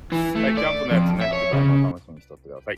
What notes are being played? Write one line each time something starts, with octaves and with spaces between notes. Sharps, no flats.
E3
A3
D5
F2
E5
C#5
C#3